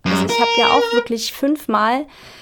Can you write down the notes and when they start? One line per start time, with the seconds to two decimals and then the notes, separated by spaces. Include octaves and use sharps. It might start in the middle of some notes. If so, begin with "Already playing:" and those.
0.06 F#2
0.30 A#4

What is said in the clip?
Also ich habe ja auch wirklich fünfmal